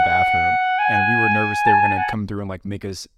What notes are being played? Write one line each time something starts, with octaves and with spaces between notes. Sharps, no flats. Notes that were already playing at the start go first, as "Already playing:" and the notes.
Already playing: F#5
G#5
A5
G#5
F#5